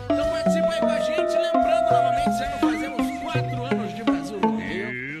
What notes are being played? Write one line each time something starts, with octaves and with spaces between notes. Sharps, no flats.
D4 E5
F#3 E5
E5
A#3 D#5
D#5
F4 E5
E5
C4 F5
E5
B2 F5
G#3
D#4
C4
B2
G#3
C#4
A3